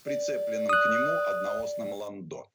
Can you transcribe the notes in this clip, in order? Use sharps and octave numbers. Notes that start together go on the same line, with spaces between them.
D5
D#6 F#6